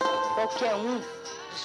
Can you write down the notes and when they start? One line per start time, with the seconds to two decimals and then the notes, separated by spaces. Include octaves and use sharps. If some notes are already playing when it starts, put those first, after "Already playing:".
0.01 A4 C5
0.56 A#4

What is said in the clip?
qualquer um dos